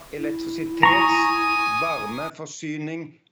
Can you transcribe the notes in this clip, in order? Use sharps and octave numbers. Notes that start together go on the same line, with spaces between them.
E4
G#5 A#5 C#6 D#6